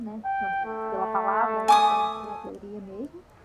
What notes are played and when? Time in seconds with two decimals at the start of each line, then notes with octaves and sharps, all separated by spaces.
0.25 G5
0.65 A3
1.68 G#5 D6 D#6